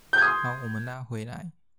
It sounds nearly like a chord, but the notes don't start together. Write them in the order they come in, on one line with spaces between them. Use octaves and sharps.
G6 G#6 D#6 C6